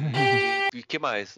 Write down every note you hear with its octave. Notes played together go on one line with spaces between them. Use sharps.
G4